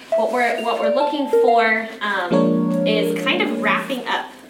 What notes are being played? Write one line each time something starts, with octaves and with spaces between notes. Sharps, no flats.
E5
F7
D5
A5
A#4
F5
F3 G#3 A#3 D4 A#4 C#5